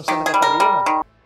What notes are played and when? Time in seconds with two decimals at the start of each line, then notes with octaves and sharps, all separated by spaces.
0.08 D#3 G4
0.26 G#4
0.34 G3
0.42 A#4
0.60 G3
0.86 D#3